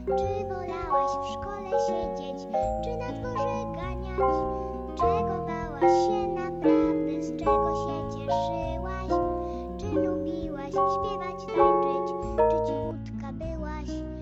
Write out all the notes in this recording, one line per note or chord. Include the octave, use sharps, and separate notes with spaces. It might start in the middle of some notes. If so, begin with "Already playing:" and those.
G4 C5 G5
C#5 G#5 C#6
A#4 C#5 G#5
C5 D#5 G5
C#5 G#5 C6
G4 C5 G5 C6
A#4 F5 C6
F4 C5 G5
D#4 A#4 C#5
G#4 C#5 G#5 C#6
C#5 F5 A#5
F4 C5 F5 C6
D#4 G4 C#5
G4 C#5 G5 C#6
F4 G#4 C#5 G#5 C#6
A#4 D#5 A#5